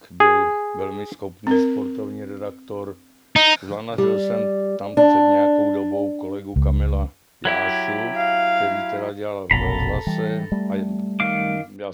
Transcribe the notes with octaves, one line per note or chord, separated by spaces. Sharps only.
G#4
C4 A#4
D#4
G3
D4
C#2
F#3 E4 G4
F5
F1 A#1 B2 A4 A#5 B5
E3 G3
G3 A3
D#3 F5 D6